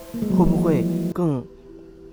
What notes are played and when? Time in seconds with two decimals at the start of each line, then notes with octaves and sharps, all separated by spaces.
0.14 A#3
0.22 G#3
0.30 F#3
0.38 F3
0.47 E3